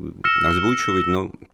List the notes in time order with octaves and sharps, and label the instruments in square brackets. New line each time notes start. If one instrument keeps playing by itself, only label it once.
[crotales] E6 F6 A#6 C#7 E7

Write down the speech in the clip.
озвучивать, но